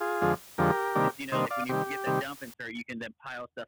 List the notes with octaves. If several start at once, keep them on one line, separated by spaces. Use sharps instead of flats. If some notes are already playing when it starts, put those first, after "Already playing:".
Already playing: F4 G#4
F2 D3 F3 G#3
F2 D3 F3 G#3 G4 A#4
C3 D#3 G3 A#3 D4
C3 D#3 G3 A#3 D4 C5 D#5
D5 F5
C3 D#3 G3 G4
C3 D#3 G3